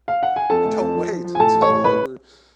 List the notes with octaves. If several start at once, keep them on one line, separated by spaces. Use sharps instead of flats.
F5
F#5
G#5
F2 A4 A5
A3
F2
F3
F3
F3
G#5
A2 A4 A5
A1
C#5 C#6
A2
A2 B4 B5